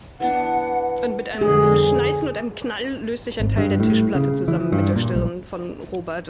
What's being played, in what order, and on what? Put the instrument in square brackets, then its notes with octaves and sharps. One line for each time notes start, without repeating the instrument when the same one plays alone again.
[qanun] E3 B3 D4 [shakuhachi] F#5
[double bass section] F2 B2 D3 [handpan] G#4
[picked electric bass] G#1
G2
A2
C#3
E3
G2
A#2
B1